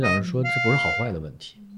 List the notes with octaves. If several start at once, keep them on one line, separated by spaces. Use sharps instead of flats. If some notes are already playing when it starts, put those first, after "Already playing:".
D#5
F5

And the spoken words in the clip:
想说，这不是好坏的问题，